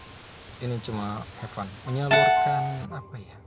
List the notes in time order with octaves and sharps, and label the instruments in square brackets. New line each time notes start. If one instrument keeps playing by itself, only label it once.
[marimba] E5 [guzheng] F#5 A5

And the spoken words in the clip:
Ini cuma have fun. Menyalurkan apa ya?